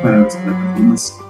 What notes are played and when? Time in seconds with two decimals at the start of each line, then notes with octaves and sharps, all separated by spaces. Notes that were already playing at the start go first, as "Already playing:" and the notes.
Already playing: F3
0.32 F#3